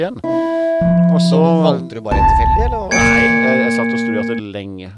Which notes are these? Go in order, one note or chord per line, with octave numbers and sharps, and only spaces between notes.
E4
F3
D#1 B1 A5
A#2 G#6 C#7 D7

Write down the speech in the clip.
igjen. Og så Valgte du bare en tilfeldig, eller? Nei, jeg, jeg, satt og studerte lenge.